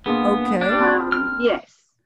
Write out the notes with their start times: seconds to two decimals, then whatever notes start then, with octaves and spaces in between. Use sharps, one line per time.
0.06 A#2 B3 D4 G#4
0.61 D4
0.80 C4 A5 B5
1.12 F6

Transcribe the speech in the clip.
Okay. Um, yes.